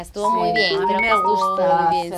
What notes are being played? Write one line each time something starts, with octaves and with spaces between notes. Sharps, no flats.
B5
F5
B6
G4
A#5
C#7
D#6
A#5
D6
C#5
G#5
G#5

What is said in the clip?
Estuvo muy Sí, bien. A mí creo me que gusta muy bien.